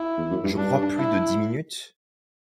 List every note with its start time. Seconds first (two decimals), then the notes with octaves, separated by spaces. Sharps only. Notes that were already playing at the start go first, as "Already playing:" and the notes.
Already playing: E4
0.18 E2
0.30 F#2
0.44 G2
0.57 G2 D4
0.98 E4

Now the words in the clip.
je crois, plus de 10 minutes.